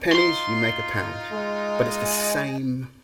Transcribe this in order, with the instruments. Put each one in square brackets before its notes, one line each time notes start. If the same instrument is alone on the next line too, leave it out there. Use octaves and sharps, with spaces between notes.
[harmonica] D#4 F4 [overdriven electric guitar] C6
[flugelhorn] G#3
[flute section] D#5 G#5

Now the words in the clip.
pennies, you make a pound. But it's the same